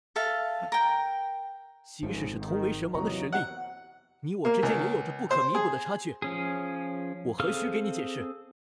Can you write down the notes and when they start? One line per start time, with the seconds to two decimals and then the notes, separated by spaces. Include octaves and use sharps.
0.16 A4 E5 F5 A5
0.72 A#4 G5
2.03 G#1 C#2 G#2 F3 A3
2.40 D#3
2.94 E2 C3 E3 F#3 A#3 D#5 A#5 C#6
3.32 F#5
4.45 A#3
4.63 C#2
5.31 C5
5.55 G#4
6.22 F3 C#4 G#4
7.40 C4 G#4 A4 F5 F6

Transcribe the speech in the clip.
哼即使是同为神王的实力，你我之间也有着不可弥补的差距。我何须给你解释？